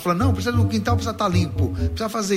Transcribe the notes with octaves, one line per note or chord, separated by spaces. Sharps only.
F#2
G2
F#2
G2
F#2
E2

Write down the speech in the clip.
falando, não, precisa, o quintal precisa estar tá limpo, precisa fazer